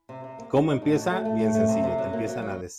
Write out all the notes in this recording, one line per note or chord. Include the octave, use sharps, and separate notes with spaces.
C3
C3
A#3
D#4
D#4
A2
F#4
A3
A3
A2
A3
C3
C3
F#3
A#3
F#3
F#3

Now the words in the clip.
¿Cómo empieza? Bien sencillo, te empiezan a,